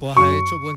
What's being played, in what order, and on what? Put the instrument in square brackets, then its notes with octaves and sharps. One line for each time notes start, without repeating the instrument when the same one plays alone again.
[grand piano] F#2 C#6